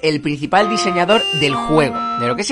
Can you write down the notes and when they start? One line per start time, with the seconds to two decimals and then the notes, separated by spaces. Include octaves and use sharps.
0.58 F4 D#6
1.08 G4 F7
1.50 A#3 D6
1.93 E6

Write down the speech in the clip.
el principal diseñador del juego, de lo que es